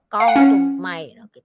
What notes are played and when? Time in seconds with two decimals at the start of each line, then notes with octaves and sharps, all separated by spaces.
0.20 F5
0.28 F#5
0.36 C#4